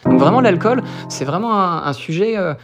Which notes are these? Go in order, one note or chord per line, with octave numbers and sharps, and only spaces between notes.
C3 F3 C4 D#4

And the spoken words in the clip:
Donc vraiment, l'alcool, c'est vraiment un, un sujet.